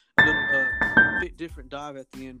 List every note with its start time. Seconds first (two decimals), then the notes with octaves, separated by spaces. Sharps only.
0.18 A6
0.81 A6
0.97 G6